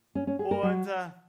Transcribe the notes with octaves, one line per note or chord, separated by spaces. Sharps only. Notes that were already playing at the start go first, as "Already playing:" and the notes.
C#4
C#4
G#4
A#4
F#3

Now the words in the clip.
und äh,